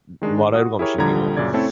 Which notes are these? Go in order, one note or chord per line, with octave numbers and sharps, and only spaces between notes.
D#3 G#3 D4 D#4
F#4 D#6
E4 G4 G#4 A#4 C#5
A#1 D3 F3 G3 A#5 G#6
F#2 A#2 C#3 D5 G#6
A3 C4 C#4 E4 A4 C#5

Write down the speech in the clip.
笑えるかもしれんけど、うん